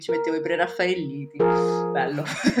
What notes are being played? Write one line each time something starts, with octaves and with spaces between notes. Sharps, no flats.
A#4
F3 F4 G#4 A#4